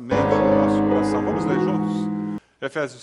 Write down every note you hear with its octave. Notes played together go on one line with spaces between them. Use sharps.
G#1 G#2 G#3 C#4 B4 D5
A4 C#5
B4 D5
G#4 B4
G#4
G#2 E3 G#3 G#4
F#4